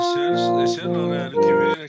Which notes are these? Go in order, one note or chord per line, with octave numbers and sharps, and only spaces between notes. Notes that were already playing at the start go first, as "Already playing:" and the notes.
Already playing: F4
A#2 F3
A#2 F3
G2 F3 A#4